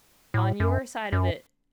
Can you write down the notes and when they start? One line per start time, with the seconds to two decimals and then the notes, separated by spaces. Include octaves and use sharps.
0.34 A2
0.60 F#2
1.12 F#2